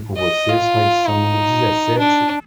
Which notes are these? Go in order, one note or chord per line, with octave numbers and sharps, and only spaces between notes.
D#5
F4
D#4
D4